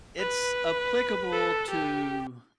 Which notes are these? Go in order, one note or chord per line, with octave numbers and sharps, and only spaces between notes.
B4
A4
G4